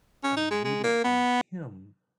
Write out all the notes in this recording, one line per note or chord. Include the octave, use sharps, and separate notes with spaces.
C#4
D#4
G#3
G#3
A#3
B3